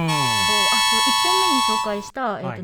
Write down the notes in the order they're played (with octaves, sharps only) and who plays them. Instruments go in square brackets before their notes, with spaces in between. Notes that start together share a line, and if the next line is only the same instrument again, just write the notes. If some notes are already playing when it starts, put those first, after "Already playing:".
[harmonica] A5 B5 C#6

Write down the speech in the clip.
んそう。あそう1本目に紹介した、えーとはい。